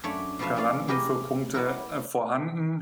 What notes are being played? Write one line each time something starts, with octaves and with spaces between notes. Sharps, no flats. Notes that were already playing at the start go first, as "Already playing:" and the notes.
F#2 A3 D4 C#5 D5 E5
B2 F3 A3 B4 E5 F5
C#4 D5 F5
E4 G4 G#4 A#4 B4 D#5
G3 B3 E4 A#4